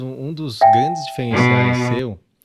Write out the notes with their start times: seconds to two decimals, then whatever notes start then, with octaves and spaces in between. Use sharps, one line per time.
0.61 E5 G5 G#5
1.32 B2